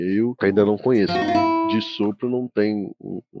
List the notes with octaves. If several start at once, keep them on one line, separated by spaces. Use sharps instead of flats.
F3
F#4
D#4
F4
E4